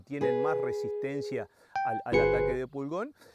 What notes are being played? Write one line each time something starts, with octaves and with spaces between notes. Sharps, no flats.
G#4 B4
G5
G1 F#4 G#4 B4 C5 C#7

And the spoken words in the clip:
tienen más resistencia al, ataque de pulgón.